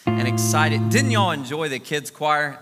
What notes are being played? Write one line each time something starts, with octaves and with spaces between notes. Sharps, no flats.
A2 F4